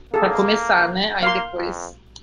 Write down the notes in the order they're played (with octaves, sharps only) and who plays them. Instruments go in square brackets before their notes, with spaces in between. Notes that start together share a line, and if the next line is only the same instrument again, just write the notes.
[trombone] A#3 [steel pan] G#4 A4
[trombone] A#3 [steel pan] F5 C6
[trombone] F2